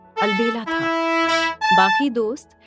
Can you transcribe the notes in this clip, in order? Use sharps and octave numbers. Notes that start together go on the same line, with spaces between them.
A4
E4
E4
A5